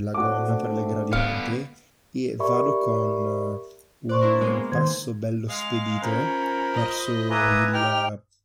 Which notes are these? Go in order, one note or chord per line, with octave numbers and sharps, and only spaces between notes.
A3 C4 D4 F#4 D6
D3 B3 F5
G4 A#4 D5 E5 B5 C#6
C5 D5 C6 C#6
D4 E4 A#4
B2 G#3 A#3
D#3 C5 G#6
G#3 F5
C#4 F4 A#4 C5 B5
D#5
A#3 B4 E5 G#5 A#5 D#6
D#4 G4 G5 F6